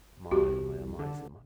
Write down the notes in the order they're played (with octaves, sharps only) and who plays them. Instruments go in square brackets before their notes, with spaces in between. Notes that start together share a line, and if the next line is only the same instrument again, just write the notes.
[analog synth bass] C2 [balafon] F#4 G4
[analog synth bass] D3